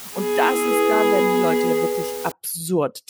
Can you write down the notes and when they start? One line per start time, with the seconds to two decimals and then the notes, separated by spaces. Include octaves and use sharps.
0.16 B3 G#4
0.42 E4
0.67 B4
0.93 B3
1.19 B3
1.45 B4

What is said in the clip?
Und das ist, da werden die Leute ja wirklich absurd.